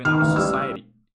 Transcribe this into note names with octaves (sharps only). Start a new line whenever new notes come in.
D#3 F6
A1
G3 E6